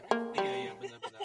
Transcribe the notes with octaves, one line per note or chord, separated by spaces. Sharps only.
A#3
G3